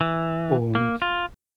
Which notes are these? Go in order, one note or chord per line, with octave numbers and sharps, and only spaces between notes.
E3
A#3
F4